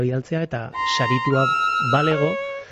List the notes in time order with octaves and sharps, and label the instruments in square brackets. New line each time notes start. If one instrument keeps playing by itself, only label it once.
[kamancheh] A#5 C6
E6 F6
C#5